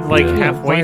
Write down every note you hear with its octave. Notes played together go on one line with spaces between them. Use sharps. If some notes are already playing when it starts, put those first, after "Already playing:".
Already playing: D2 D3 F3
F4